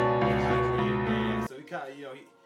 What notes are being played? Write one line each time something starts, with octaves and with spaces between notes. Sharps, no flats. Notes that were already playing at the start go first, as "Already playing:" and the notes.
Already playing: C#2 B2 C#4 D5 F5 G#5 A5
C#2
B2
C#2
A3